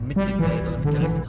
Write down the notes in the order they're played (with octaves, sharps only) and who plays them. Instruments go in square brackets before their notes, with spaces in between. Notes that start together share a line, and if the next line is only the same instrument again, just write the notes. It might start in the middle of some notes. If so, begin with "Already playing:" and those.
[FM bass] G3
E3
D3
E3